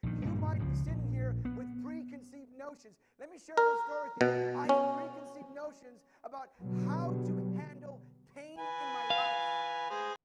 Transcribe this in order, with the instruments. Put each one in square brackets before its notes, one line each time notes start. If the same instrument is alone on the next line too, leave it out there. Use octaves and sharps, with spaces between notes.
[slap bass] A#1 D#3
G2 A#2 D#3 G3
C#2 C#3 F3
A#1
B3
[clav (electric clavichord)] A#4
B2
C#4
[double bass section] B2 D3 F#3 G3 B3
[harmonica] B4 G#5
[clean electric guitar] F5
[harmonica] G#4 C5